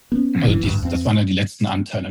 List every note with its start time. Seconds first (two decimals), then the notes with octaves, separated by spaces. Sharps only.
0.12 B3 C#4
0.46 D#1 E3
0.62 G#1 D2 G2
0.82 E2 C4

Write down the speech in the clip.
Also dies, das waren ja die letzten Anteile.